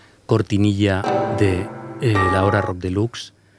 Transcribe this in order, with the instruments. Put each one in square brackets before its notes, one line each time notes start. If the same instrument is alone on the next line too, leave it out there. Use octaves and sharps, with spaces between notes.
[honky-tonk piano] C#2 A2 C3 [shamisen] G3 B3 C4
[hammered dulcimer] F#2 C#4 [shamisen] A4 [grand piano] D6 A#6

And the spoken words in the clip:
cortinilla de eh, la hora rock deluxe,